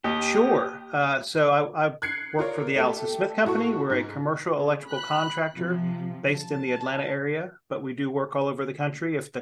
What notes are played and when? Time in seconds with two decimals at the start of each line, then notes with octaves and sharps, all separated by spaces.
0.04 D#2 G4 D#6
2.02 F#6 G#6 C7 C#7
2.39 F4 A#4 C#5 D5
2.76 A3 G4 A4
3.45 A2 F#4 A4 C#6
3.90 G#2
4.58 C#3
4.87 B5 F#6
5.55 C3 F3
6.36 A5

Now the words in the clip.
Sure. Uh, so I, I work for the Allison Smith Company. We're a commercial electrical contractor based in the Atlanta area, but we do work all over the country if the